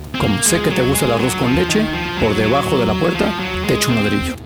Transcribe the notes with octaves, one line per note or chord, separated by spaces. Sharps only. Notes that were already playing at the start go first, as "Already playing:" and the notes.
C4
A#3
G#3
F#3
G#3
F#3
F3
D#3
F3
F#3
F#3
F3
F#3
G#3
C4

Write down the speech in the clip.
como sé que te gusta el arroz con leche, por debajo de la puerta te echo un ladrillo.